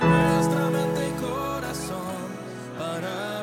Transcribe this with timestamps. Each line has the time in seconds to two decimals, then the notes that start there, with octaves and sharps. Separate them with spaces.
0.01 C#2 E3 G#4 B4 A5